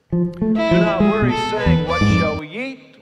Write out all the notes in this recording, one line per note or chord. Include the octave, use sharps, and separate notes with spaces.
F3
A3
E4
F3
G#3 G#4
B2
A4
B4
E2
D5
G#2
F2